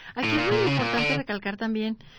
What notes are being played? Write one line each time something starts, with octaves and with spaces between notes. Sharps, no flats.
A2
A#2
A#2
C#3
A#2
D3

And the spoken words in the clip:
Aquí es muy importante recalcar también